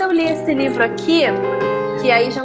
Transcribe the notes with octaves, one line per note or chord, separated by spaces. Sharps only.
B2 G3 D#4 G4
B2 G3 F4 G#4
B2 G3
B2 G3 G4 B4
G#4 C5
D3 G#3 G#4 C5
D3 G#3